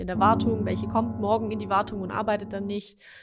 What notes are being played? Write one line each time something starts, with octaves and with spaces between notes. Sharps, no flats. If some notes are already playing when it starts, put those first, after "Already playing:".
G#1 F#2 A2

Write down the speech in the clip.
in der Wartung, welche kommt morgen in die Wartung und arbeitet dann nicht.